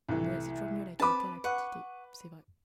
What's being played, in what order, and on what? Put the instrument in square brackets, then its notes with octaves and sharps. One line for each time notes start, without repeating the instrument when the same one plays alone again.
[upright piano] C2 A2 E3
[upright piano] C4 B4 D6 [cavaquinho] A5 B5
[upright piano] B4 [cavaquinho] F#5 C#6